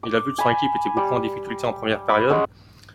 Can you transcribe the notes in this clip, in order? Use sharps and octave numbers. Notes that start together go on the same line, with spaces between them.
D6
G#5 B5
G3
B5
G#3 C#4 F#5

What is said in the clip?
Il a vu que son équipe était beaucoup en difficulté en première période.